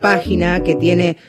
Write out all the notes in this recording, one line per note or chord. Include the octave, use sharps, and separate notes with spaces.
F4 B4 F5
E2 F3 A3 D4
F#1
D4 F#4 B4
A#2